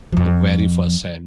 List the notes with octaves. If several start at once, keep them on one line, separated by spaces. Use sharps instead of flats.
F2 F3